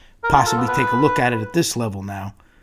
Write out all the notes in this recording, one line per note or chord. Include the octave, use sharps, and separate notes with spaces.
A#4
F4
A4
B3
B4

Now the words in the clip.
possibly take a look at it at this level now,